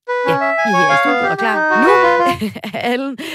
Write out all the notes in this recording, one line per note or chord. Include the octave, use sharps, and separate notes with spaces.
B4
C#4
E5
G#5
C#5
F5
B3
G4
G4
D#4
F#4
B4
F4
F4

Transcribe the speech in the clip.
ja, vi er her i studiet og klar nu. Allen